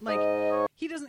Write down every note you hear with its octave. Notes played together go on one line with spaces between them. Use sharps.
G#2 D#5
C#5